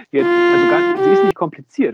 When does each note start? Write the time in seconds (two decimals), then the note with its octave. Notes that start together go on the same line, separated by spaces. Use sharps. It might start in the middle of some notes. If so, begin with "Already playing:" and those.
0.22 F4
0.99 G4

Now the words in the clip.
Jetzt, also gar, sie ist nicht kompliziert.